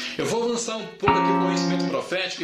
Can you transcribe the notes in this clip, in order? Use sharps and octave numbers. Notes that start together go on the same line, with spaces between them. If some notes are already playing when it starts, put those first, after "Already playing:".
F3 C#4 A#5 D6 E6